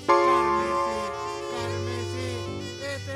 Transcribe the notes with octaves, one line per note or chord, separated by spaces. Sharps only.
F4 G#4 C#5 A5 C6 D6